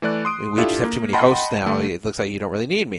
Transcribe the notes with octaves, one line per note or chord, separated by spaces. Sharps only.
E3 A3 D5 F#6
C6 D#6 D7
D4 E4 F4 G4 A4
A#3
D#5 F#5 G5 A5 B5 C6
D3 A3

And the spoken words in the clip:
We just have too many hosts now. It looks like you don't really need me.